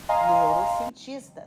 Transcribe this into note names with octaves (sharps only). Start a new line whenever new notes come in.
D#5 F5 G#5 A#5 C6